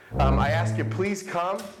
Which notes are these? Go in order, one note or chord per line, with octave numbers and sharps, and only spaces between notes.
C2
A2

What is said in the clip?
Um, I ask you, please come.